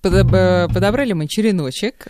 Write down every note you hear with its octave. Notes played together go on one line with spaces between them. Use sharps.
B1
G2
A2
C4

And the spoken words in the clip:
э, подобрали мы череночек.